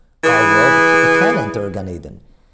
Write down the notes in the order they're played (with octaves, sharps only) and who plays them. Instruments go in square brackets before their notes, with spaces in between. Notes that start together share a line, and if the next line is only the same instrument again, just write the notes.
[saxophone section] E3 G#4 B4